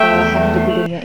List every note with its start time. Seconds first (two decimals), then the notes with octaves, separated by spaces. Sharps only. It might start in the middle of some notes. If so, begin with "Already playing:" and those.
Already playing: A3 E5 G5
0.10 E2
0.39 A3
0.68 A3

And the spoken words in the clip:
kelelahan hidup di dunia